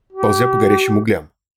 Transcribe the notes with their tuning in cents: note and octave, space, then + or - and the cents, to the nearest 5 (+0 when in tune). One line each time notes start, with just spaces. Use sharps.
G4 -35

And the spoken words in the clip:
ползя по горящим углям.